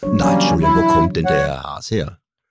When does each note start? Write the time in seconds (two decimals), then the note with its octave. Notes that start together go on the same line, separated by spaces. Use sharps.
0.03 F#3 D4 C#5
0.22 C#3 E3 F#3 G3 A#3 C#4
0.63 E4
1.25 C#5 F#5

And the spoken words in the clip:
Na, Entschuldigung, wo kommt denn der Herr Haas her?